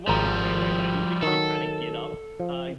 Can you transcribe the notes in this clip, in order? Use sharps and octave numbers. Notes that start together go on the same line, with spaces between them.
G#1 F3 G3 A#5
D#3 F#3 A4
F3